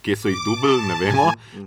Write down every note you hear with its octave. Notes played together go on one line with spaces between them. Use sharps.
D6
A5
G#5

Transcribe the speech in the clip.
kje so jih dubl, ne vemo, mm -hmm.